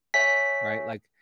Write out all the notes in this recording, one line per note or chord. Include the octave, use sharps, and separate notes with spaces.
C#5 E5 G#5 B6